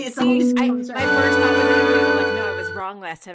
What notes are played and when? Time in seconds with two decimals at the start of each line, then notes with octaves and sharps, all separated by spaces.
0.21 B3
0.99 F#2 B3 C#4 D4 A4 B4 F#6